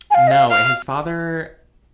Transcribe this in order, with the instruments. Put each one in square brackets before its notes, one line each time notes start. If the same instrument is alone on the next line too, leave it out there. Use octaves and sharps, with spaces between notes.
[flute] G#5
F5
D#5
F5
[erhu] F5